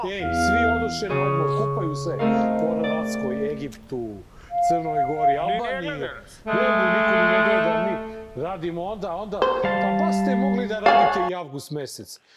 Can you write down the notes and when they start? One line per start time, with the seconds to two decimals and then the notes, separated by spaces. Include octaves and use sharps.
0.21 E2 F5
1.09 C#3 G#4
2.19 A3 C4 D#4 A#4 F5
2.84 D5
4.49 F5
6.47 G#3 A3
9.42 C5
9.64 G3 F5 A5
10.86 C#5 F5 F#5 G#5 A5